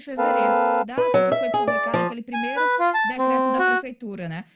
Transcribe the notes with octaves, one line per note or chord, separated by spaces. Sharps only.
A#3 C4 A4 B4 F5 A5
B4
F#3
E5
G#4
D5
F3
G#5
B4
F4
A5
C4
F#4